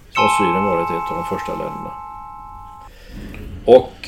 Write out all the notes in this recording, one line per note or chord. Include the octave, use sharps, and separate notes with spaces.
G#5 A5 C6 E6 C#7 E7